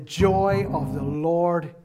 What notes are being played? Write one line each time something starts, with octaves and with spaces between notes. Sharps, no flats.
E2 A#2 E3 A#3
A2 C#3 F#3 G3
G1 C#3 G#3 C4